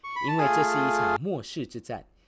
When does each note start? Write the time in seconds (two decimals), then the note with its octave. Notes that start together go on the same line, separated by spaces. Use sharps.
0.04 C#6
0.16 B5
0.28 A5
0.39 A3 F4 G#4 G#5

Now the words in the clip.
因为这是一场末世之战，